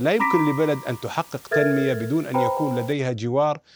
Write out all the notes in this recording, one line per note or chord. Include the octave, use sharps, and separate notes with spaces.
A#5 B5 D6 A#6 B6 D7
A4 A#4 E5 F6 G#6 A6
B4 C5 G5 A#5 B5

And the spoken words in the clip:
لا يمكن لبلد أن تحقق تنمية بدون أن يكون لديها جوار